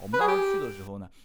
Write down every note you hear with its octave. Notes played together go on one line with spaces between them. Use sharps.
B4
G#4
G4